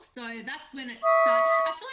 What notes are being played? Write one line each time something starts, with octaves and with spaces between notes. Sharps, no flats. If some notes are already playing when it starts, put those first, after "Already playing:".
E5 C#6 D#6